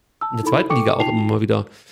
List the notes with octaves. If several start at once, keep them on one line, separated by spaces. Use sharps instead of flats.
A5 E6
D#4 E4 A4 B5
A4 G5 C#6 D6 C#7
D#4 F4 G5 A5 C7 F7